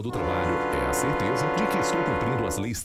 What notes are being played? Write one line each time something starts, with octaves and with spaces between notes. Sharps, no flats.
D3 F#3 C#4 F4 B4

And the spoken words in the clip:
do trabalho é a certeza de que estou cumprindo as leis